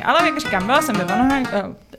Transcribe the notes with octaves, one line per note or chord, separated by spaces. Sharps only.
D#4
B4
C3
D#4
F3
F#4
A4
A#3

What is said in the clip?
Ale jak říkám, byla jsem ve Vanaheim, uh,